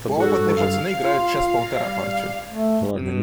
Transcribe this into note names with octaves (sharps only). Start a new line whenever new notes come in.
F#4 A4
F5
F4
G3
A3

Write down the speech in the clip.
тобой Опытные можем... пацаны играют час-полтора партию. Ладно,